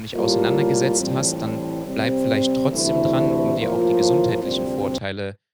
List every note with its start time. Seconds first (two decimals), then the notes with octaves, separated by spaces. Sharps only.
0.14 A2 G3 A#3 F4
1.00 A2 E3 G3 C4
1.85 C3 G3 C4
2.71 D2 C3 E3 A3 E4
3.57 A2 F3 A#3 F4
4.43 D2 C3 G3 C4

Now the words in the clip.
nicht auseinandergesetzt hast, dann bleib vielleicht trotzdem dran, um dir auch die gesundheitlichen Vorteile